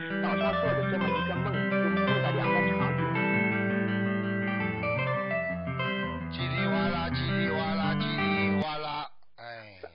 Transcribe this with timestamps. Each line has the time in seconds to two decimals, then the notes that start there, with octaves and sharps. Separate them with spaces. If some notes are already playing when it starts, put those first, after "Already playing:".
Already playing: E3
0.10 G3
0.28 F2 D5
0.41 E5
0.47 F2
0.53 D5
0.65 C3
0.83 G3
1.01 F2 C5
1.08 B4
1.16 F2 C5
1.36 C3
1.54 G3
1.71 G3 D5
1.90 F2
1.97 D5
2.07 C3 C5
2.25 E3
2.44 G3 B4
2.63 F2
2.80 C3
2.98 E3
3.15 G3 A4
3.34 A2
3.52 G3
3.70 A2
3.88 G3
4.06 A2
4.23 G3
4.42 A2
4.48 G4
4.60 F2 A4
4.77 F2
4.83 D5
4.96 C3 C5
5.07 D5
5.13 G3
5.31 F2 E5
5.50 F2
5.67 C3
5.79 C5
5.85 G3
6.03 E2
6.21 E2
6.39 C3
6.58 G3
6.75 E2
6.93 E2
7.12 C3
7.29 G3
7.47 G2
7.65 G2
7.83 D3
8.00 A3
8.18 G2 G4
8.37 G2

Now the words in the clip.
早上做了这么一个梦，就梦到两个场景。叽里哇啦，叽里哇啦，叽里哇啦，哎。